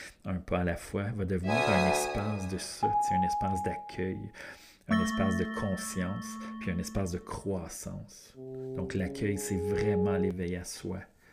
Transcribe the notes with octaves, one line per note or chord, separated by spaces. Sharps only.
D2 E5 G#5 D#6
G#5
A3 C#6 E6 A6 A#6 G7
C3
C#3
G#4